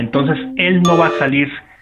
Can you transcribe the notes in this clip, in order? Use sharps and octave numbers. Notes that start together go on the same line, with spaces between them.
C4
F4 A4 D5 D#5 D6